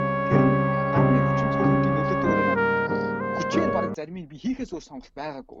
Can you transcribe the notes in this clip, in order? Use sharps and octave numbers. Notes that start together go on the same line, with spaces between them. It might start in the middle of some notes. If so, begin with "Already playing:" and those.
Already playing: C#2 C#3 G3 C4 C#5
C#2 C#3 G3 C4 G4
C#2 C#3 G3 C4 G4
C#2 C#3 G3 C4 G4
G#2 G3 A#3 C5
A#4
G#2 G3 A#3 A#4
C5
G#2 G3 A#3 C#5